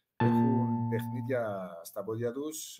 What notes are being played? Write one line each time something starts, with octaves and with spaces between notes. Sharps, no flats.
A#2 A5